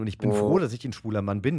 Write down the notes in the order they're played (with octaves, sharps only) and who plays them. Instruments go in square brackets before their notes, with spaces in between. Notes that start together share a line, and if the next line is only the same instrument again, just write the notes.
[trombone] G#2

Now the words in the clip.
Und ich bin froh, dass ich ein schwuler Mann bin.